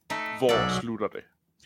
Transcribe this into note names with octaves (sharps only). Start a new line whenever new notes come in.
A3 D#4
B1 G#2 F#3 A4 D5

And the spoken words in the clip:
hvor slutter det.